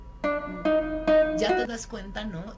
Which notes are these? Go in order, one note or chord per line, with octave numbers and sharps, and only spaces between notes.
D4
D#4
D#4
F#4